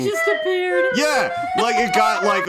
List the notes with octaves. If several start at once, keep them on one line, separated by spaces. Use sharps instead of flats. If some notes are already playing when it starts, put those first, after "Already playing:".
E5
D#5
C5
B4
C5
F5
F#5
F#5
F#5
F5
C#5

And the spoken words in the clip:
it just appeared. yeah. Like, it got, like,